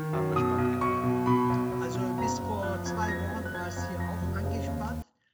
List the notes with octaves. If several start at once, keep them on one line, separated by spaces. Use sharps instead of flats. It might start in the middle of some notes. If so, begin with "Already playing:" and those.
Already playing: D#3
F#2
B2 D#6
B1
B1 C#6
B2
B2 B5
B1
B1
B2
F#1 A#5
F#1
F3 F#6
F2 G#6
G#6
F#1 A#6
F#1
F#6
F3 G#6
F2
F3 A#6
F1
C#3
D#2